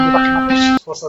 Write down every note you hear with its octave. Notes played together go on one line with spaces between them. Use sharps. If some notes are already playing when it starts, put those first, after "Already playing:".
Already playing: C4
C4